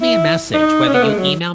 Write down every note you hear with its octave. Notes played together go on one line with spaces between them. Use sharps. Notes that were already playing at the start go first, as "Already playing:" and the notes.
Already playing: E4
D#4
C#4
B3
A3
G#3
F#3